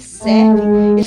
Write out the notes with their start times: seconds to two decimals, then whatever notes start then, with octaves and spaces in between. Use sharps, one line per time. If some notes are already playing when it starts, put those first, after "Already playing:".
0.21 A3
0.51 G#3